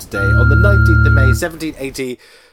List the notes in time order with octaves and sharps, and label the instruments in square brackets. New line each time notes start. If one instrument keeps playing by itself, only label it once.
[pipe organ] D2 A2 F6